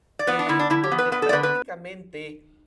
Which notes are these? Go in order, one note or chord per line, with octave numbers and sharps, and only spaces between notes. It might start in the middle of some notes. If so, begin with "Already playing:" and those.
D5
B3 B4
D4
D3 E4
D4
D3 E4
G4
B3
B4
B3 B4
A4
D5
D3 B4
B4